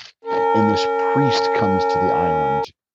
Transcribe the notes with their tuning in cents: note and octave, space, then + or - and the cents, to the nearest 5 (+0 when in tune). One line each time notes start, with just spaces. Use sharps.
C#4 +0 A#4 -25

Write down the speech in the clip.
and this priest comes to the island